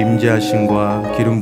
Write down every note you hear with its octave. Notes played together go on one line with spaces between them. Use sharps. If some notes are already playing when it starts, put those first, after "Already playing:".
Already playing: C5 F#5
D#4
D#4
C5
C5 G#5
G#4 G#5
D#5
G#4 C#5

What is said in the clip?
임재하심과 기름